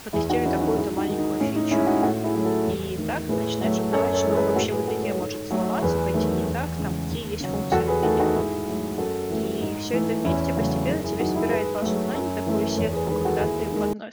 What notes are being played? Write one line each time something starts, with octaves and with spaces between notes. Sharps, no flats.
E2 E4 G#4
D#4 F#4
D#3 F#3 C#4 E4
D#4 F#4
G#2 E4 G#4
D#4 F#4
D#3 G#3
D#4
A2 C#4
D#4
G#3 C#4 E4
D#4 F#4
A2 F#4 A4
E4 G#4
F#3 A3
F#4 A4
E2
D#3 A3
A2 G#4 B4
F#3 A3
F#2 A4 C#5
A4 C#5
E3 G#3
G#4 B4
A2 F#4 A4
G#4 B4
G#3 F#4 A4
A4 C#5
G#2
F#3 A3
E2 G#4 B4
D#3 F#3 A3
E2
C#3 E3 G#3
D#2
C#3 F#3
E2 F#4 A4
G#4 B4
D#3 A3 F#4 A4
D#4 F#4
G#2 E4 G#4
F#3 A3
F#2 F#4 A4
E3 A3
G#2 D#4
E3 A3
E2 C#4 E4
C#3 F#3 A3
F#2 E4 G#4
E4 G#4
D#3 F#3 D#4 F#4
E4 G#4
G#2 G#4 B4
F#3 A3
F#2
E3 A3
E2 A4 C#5
G#4 B4
D#3 G#3 G#4 B4
F#4 A4
D#2 E4 G#4
D#3 G#3